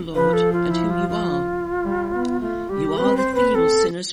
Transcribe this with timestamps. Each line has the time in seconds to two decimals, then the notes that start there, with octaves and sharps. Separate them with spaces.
0.14 F3 B4
0.33 A4
0.53 F4
0.70 E4
0.90 F4
1.09 F4
1.85 G3
2.13 B3
2.41 A3 F4
2.69 G3 G4
2.97 C4 B4
3.17 C5
3.35 B4
3.54 C4 A4